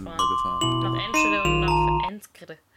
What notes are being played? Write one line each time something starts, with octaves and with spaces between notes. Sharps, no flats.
C6 D6 F#7
B2 E4 F#7
D#4 C6 D#7 E7
A#1 D#3 F4 F7
A5 A#5